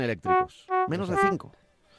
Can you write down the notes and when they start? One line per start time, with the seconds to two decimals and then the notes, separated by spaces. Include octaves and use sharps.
0.27 F#4
0.71 F#4
1.15 G4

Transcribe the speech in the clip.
eléctricos. Menos de 5.